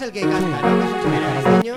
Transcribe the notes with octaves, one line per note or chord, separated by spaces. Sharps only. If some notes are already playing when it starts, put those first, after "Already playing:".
D#3 F#4
F#3 A#3 G#4
D#3 G#4
F#3 A#3